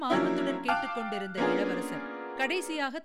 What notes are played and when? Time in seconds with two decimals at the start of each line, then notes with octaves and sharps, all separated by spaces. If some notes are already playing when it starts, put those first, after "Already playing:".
0.10 F3 F#3 A#3 C#4 D4 E4
0.68 F5 G5 A5 D6 F6 F#6
1.37 A#3 B3 C#4 D4 F4 G#4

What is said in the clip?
ஆர்வத்துடன் கேட்டுக்கொண்டிருந்த இளவரசர் கடைசியாக